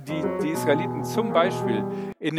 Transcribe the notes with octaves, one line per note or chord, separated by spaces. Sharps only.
F2
F#3
F#3
B2
E2
B2
E2
A#3
E2
B2
G3
E2
G3